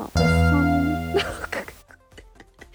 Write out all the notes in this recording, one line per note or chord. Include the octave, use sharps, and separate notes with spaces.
E2 F5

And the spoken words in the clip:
おっさん